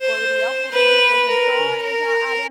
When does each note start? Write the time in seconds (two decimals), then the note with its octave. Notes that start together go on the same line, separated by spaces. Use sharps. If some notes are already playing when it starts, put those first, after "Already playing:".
Already playing: C5
0.72 B4
1.29 A#4
1.83 A#4